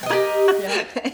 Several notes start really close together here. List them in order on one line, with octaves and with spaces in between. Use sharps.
G5 D#5 A#4 G4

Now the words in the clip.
Ja.